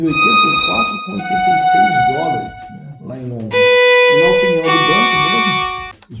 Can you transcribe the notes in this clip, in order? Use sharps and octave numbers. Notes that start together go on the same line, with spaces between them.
D#6
F#5
B4
F#4 D6